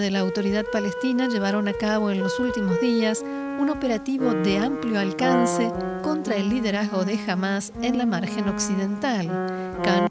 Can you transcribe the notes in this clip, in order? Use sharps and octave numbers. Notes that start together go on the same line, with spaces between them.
A#4
B4
B4
A#4
B4
A#4
C#4
D#3
D#3
F3
F#3
G#3
G#3
A#3
G#3
F#3
F3